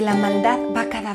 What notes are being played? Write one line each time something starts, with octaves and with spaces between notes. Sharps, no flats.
D4 G4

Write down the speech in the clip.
la maldad va cada